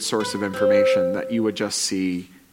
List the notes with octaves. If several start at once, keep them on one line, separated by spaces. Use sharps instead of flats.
B4
C4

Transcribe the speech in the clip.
source of information, that you would just see